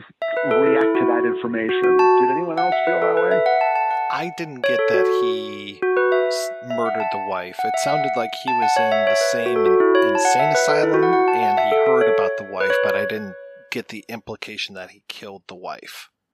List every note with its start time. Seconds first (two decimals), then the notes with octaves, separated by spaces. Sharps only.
0.22 E5
0.37 B4
0.51 A4
0.66 E4
0.81 E4
0.95 F#4
1.69 F#4
1.84 F#4
1.99 A5
2.58 F#5
2.72 E5
2.87 B4
3.02 A4
3.17 B4
3.31 E5
3.46 F#5
3.61 A5
3.75 A5
3.91 F#5
4.64 C#5
4.79 A4
4.94 F#4
5.83 F#4
5.97 B4
6.12 E5
6.71 E5
6.86 F#5
7.00 A5
7.59 F#5
7.74 E5
7.88 F#5
8.48 A5
8.62 F#5
8.76 C#5
8.92 E5
9.07 C#5
9.21 B4
9.46 F#4
9.56 A4
9.66 F#4
9.80 E4
9.95 C#5
10.15 A5
10.25 F#5
10.39 E5
10.55 B4
10.69 A4
10.83 E4
10.94 F#4
11.03 F#5
11.13 F#5
11.28 A5
11.43 F#5
11.57 E5
11.72 A4
11.86 A4
12.01 C#5
12.61 B4
12.70 C#5